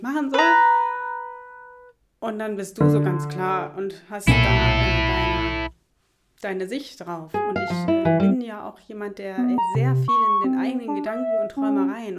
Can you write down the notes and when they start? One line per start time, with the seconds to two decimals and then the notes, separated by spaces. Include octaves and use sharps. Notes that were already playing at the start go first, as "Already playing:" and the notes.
0.34 B4 A#5
2.80 D3
4.28 B1 A#2 C#4 E4 A4
7.34 G#4
7.56 F5
7.70 F3
7.88 E4
8.05 E3
8.20 G3
9.37 B3
9.58 A#5
9.75 C3
10.08 C#6
10.44 C4
10.87 D4
11.06 E5
11.57 C#4